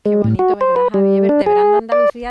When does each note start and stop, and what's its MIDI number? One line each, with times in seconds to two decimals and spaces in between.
0.06 0.22 56
0.24 0.35 45
0.39 0.54 66
0.61 0.75 72
0.76 0.88 71
0.94 1.29 55
1.29 1.42 62
1.46 1.79 68
1.92 2.09 74